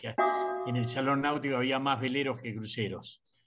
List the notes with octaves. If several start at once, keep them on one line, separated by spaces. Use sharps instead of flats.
D4 F#4 E5 F5 D6 D#6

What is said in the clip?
que en el Salón Náutico había más veleros que cruceros.